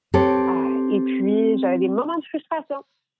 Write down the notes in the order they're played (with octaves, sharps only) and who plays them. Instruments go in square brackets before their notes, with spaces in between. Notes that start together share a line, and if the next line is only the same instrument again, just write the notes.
[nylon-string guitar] C4 G4 A4 B4 C#5